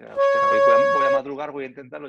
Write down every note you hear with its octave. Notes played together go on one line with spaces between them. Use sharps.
C#5